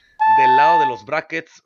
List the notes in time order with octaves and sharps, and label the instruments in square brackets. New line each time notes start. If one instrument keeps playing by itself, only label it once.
[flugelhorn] A5